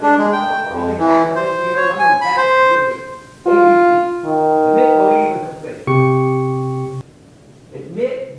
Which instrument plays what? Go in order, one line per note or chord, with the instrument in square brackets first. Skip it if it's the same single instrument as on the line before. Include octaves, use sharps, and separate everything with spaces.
[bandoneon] D4
G#3
G5
F2
E3
C5
C#5
G#5
B5
C5
[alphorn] F4
D#3
[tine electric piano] C3 G4 C#6 C#7